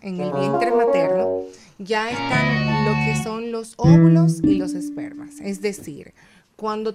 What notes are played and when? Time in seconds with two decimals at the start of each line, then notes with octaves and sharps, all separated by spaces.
0.18 D3
0.31 C#3
0.53 F4
0.70 A#3
0.87 C#4
1.03 F#3
1.19 F#2
2.11 A#2 C#4 A#4
2.31 D2 F3 E4 D#5
2.50 F#4
2.67 A5
3.84 E3
4.44 D4